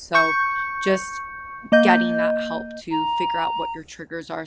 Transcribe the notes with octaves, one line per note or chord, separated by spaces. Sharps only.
C#6 G6 C#7
A#3 D#5 G6
A#5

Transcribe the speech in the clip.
So just getting that help to figure out what your triggers are.